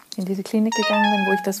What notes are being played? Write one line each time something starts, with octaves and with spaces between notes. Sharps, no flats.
A#5
D#5
A5
G#5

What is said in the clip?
in diese Klinik gegangen bin, wo ich das